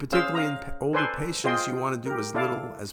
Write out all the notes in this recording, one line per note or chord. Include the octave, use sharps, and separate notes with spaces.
C#4 G#4 C5 F5 C6 E6
F5 A#5
A4 B4 C5 D5 G#5 C6
F4 G#4 C5 D#5 G5 C6
G4 A#4
E4 A4 D5 F5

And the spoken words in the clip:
particularly in older patients, you want to do as little as